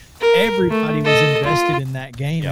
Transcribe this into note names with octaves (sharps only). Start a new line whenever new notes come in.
A#4
A3
A4 D#5
F4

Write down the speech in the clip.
everybody was invested in that game Yep.